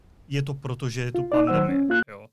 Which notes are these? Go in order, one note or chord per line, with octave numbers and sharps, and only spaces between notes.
F4
D#4 D5
D#3 F#3 C5 F#5 E6
C#4
A#3 F4 F#6